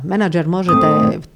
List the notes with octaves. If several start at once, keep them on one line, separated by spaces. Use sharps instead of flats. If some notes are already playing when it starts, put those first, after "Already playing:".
A2 A3 C4 D#6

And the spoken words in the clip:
Menadžer možete